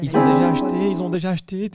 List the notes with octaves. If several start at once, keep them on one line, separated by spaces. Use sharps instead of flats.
C4 D4 E4 G#4 G5 B5